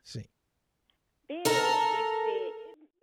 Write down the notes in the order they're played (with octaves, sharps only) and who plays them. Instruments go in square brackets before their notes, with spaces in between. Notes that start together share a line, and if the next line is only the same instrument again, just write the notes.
[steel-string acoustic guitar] A4 A#4 A#5